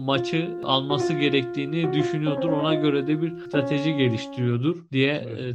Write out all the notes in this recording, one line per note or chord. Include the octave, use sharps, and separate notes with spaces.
F4
F#4
F4
F#4
F4
C#4
C4
C#4
D#4
F4
C#4